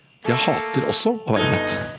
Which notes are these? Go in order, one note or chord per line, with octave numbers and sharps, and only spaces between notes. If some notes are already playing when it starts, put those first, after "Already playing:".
A3 A#3 A4
G1 D#4 A4 D#5 G#5 G#6